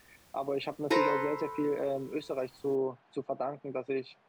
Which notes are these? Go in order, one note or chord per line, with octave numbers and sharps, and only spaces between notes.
A4 B4 C5 A#5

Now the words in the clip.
Aber ich habe natürlich auch sehr, sehr viel ähm, Österreich zu, zu verdanken, dass ich